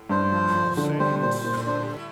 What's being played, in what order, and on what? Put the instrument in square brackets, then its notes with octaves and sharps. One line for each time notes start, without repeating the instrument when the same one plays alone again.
[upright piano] G2 [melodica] C5
[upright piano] F3
F3
D3
[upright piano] G3 [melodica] C5
[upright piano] A#2 [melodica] C5
[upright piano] A#2 [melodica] C5
[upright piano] D4 [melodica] C5